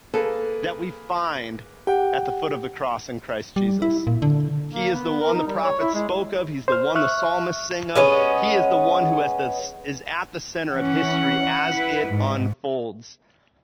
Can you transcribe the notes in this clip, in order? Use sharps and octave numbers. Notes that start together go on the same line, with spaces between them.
A#3 G#4 A4 B4
G4 F#5 G5
G3
E4
A#2
D3
A#3
B3
A#4
D#4
G3
C#5
E4
G#3
C5 F6
E5 C#6 F6 F#6
G#3 B3 C#4
E3 C#4 F#5
E4 B4
G#2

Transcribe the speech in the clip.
that we find at the foot of the cross in Christ Jesus. He is the one the prophets spoke of. He's the one the psalmists sing of. He is the one who the, is at the center of history as it unfolds.